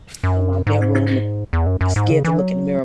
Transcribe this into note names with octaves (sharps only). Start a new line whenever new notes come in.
F#2
G#2
E2
F#2
F#2
G#2
C#3
E3
F#3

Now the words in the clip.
in my bedroom, scared to look in the mirror.